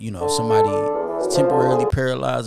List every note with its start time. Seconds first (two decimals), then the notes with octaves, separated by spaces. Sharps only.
0.20 D3
0.49 A4
0.67 D4
0.94 E2
1.08 E3
1.20 F#2
1.34 F3
1.51 D3
1.71 G#4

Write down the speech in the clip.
you know, somebody is temporarily paralyzed